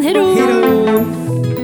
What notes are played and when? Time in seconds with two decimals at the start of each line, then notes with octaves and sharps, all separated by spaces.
0.15 D4
0.39 C4
0.63 C4
0.87 A3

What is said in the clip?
Hej då! Hej då!